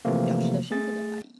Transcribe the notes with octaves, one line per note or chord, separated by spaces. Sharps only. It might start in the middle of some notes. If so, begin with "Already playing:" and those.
C3 E3 F3 A3 A#3
A3 G#4 A6